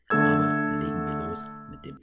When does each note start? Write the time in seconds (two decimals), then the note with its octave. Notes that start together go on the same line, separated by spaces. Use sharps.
0.10 D3 A3 A4 E6 G#6